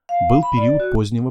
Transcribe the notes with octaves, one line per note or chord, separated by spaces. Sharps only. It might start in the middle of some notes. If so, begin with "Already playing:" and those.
F5
B5
D5
F#4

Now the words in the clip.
был период позднего